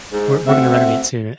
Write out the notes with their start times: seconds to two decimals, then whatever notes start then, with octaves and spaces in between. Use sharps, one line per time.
0.12 G#2
0.47 A3 C4 F#4 E5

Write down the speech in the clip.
we're, we're going to renovate soon.